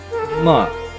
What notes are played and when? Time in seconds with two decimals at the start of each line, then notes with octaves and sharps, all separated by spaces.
0.11 A#4
0.19 A4
0.30 A4
0.34 A#4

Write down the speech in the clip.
まあ